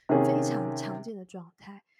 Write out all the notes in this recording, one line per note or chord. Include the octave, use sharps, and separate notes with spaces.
C3 D#3 A#3 C#4 G#4